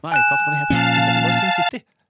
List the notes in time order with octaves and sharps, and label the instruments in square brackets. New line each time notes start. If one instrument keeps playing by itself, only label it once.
[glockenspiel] G#5 F#6 E7
[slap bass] A#2 F3 C#4 [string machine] F5 A5